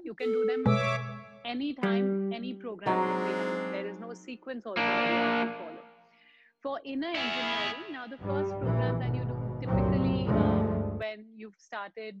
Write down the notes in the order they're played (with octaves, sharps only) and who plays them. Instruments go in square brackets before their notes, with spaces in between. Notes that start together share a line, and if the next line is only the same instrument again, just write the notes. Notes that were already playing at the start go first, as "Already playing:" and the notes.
[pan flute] A4
[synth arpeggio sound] B2 G#3 [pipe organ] C#5 E5 D6 [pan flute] E6
[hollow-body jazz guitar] G3
[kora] F#3 D#4 [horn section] G#3 C4 D4
[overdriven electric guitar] A#3 D4
[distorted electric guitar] E4 G#4
[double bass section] G2 G3
A#1 E3
G#1 B2
F#1 C2 G2 A#2 F#3 C4
D2 G2 D3 F3 G#3 A3